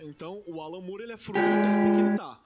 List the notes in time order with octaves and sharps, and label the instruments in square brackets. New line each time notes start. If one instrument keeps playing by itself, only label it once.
[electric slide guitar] G#3 G4 [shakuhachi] F4